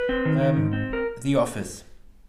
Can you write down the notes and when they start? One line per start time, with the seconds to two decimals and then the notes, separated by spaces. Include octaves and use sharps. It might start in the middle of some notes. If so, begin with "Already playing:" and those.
Already playing: B4
0.09 C4
0.25 D#3
0.41 D#3
0.57 G#2
0.73 C4
0.93 A#4